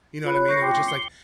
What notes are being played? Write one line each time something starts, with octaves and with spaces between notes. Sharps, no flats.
F4 B4 C#5 B5 F#6
C#6 G6 A#6 C7 C#7
G5 C6 D6
C7 C#7 G7